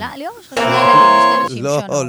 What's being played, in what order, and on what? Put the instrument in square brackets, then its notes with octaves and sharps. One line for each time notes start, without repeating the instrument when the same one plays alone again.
[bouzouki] E3 A#3 C4
[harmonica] C#5 C6